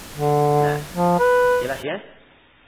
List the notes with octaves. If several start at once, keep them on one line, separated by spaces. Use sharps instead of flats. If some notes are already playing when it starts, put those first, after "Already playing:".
D3
F3
B4